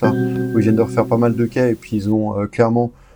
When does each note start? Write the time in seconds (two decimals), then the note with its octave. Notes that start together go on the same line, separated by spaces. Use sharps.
0.04 B2 G3 C4 F#4 G6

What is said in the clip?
là, où ils viennent de refaire pas mal de quais et puis ils ont euh, clairement,